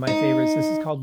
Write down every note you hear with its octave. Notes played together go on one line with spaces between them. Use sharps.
D#4